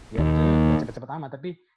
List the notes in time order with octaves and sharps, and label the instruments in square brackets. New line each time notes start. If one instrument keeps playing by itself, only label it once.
[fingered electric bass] D#2